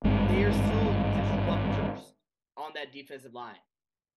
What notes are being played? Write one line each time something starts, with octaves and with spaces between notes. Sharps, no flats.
G#1 G2 G#3